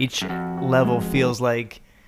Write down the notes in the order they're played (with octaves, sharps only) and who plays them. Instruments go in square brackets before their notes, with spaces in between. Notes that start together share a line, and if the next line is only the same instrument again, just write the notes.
[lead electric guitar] F#2
[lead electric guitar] F2 [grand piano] F#4
[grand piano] F#4
G#3
D#3